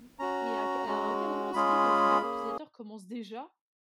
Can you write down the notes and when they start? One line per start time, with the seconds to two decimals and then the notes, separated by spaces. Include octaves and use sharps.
0.19 C#4 F#4 A#5
0.87 G#3 C#4 F#4
1.54 G#3 C#4 F4 G#4 B5
2.22 A#3 C#4 G#4